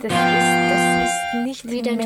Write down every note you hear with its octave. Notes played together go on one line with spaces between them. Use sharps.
F3 B3 F4 F5 G5